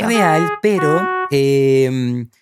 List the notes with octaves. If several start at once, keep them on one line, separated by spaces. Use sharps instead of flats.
G#4
F#4